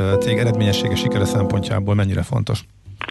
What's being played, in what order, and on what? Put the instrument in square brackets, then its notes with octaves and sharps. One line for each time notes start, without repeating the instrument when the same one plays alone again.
[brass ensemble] G#2 F3 B3 [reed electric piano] B4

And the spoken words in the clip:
cég eredményessége, sikere szempontjából mennyire fontos?